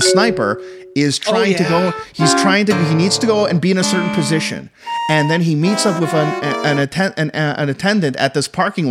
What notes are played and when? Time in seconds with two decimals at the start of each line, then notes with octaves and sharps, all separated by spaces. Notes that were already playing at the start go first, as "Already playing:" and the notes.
0.01 F#4 C#5
1.63 A4
2.20 C#4 F4 G4
2.70 A2 D3 A#3 C5 G#5 A5
3.79 G#3 D4
4.85 A#5
5.63 G3 G#3 B3 C4 D#4 E4
6.01 G3 F4 F#4
6.42 A#3 E4 G#4 D5